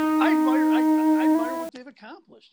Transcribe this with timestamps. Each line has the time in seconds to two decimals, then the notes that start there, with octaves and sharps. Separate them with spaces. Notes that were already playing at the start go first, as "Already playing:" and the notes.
Already playing: D#4
1.35 E4